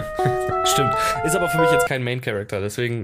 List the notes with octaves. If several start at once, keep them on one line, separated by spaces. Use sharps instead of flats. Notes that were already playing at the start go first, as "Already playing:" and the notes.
Already playing: D#5
F#4
F#4 E5
F#4
G4
A4
A4 F5
B4